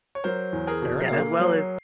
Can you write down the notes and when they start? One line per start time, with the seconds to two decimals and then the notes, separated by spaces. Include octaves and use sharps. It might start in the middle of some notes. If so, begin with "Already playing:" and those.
0.15 C#5
0.24 F#3 A#4 C5
0.53 E2
0.67 G#4 A#4
0.82 B2
1.11 A#3
1.40 F#3